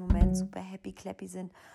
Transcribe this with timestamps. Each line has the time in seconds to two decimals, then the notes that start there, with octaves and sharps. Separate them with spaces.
0.10 G3
0.21 F#3